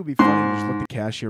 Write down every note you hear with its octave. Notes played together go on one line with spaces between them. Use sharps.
G#2 C6